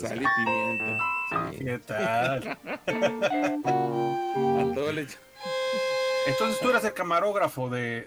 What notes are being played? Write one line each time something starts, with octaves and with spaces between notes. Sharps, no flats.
G5 C#6 A6 A#6
C5 A#5 E7
A2
B5 C6 E6
A1 D#6
A#3 A4
D4 C5 E5 F#5
A#2 C#3 F#4 F#5
F4 G5
C#3 A#3 G4
C5 G#5